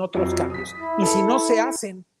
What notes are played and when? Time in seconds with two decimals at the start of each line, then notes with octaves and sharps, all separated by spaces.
0.14 F2 F#3
0.50 D#6 B6
0.75 E4
1.02 A4